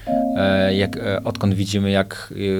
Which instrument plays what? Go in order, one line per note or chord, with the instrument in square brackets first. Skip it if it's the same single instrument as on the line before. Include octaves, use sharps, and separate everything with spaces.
[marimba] A#3 C4 C#5 D#5 F5